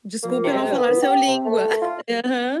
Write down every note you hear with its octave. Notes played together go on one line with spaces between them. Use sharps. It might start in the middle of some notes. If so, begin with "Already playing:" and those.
A#3
C3
B3
G4
C3
A3
F4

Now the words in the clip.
Desculpe não, não falar seu língua. Aham.